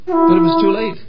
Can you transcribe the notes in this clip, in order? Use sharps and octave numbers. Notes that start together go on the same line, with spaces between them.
F#4
E4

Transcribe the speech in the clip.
But it was too late.